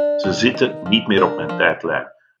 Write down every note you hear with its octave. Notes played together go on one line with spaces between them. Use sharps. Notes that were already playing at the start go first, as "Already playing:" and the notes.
Already playing: D4 D5
D#3
D#4
F3
D4 A#4
F3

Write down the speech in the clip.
Ze zitten niet meer op mijn tijdlijn.